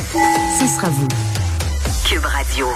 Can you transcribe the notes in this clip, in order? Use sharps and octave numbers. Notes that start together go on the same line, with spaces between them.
E4 D5 G#5 A5 B6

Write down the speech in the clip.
ce sera vous. Cube Radio.